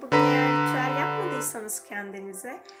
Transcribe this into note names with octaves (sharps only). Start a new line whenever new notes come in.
D3 B4 A#5 B6